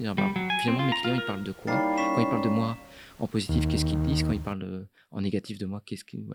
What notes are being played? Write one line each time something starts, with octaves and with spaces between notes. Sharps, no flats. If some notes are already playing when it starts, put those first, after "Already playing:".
G3
F#3
G#5
C4
F4
A#5
F4
A#4
G3 A#3 D#4 E4 C#5 A6 C7
C#4 C#6 B6 E7
D#2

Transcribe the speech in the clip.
Alors, finalement, mes clients, ils parlent de quoi? Quand ils parlent de moi en positif, qu'est-ce qu'ils disent? Quand ils parlent euh, en négatif de moi, qu'est-ce